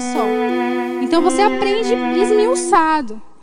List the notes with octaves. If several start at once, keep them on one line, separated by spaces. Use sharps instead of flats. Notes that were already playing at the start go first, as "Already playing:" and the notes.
Already playing: B3
A4
F4
C4 F4
E4
F4
G4
B3 G4
F4
E4
F4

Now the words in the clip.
só. Então você aprende esmiuçado.